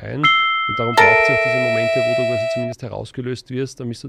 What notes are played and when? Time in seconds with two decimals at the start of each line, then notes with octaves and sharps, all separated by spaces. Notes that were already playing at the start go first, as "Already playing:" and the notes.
0.24 E6 C7 G7
0.97 A4 A#4 E5 A#6 D7